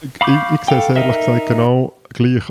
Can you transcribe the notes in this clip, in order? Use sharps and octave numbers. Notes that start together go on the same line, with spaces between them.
F5 B5 C#6 D6 G6
A4 F5 G5
D#4 A#4 D#5 E5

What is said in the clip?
ich, ich sehe es ehrlich gesagt genau gleich.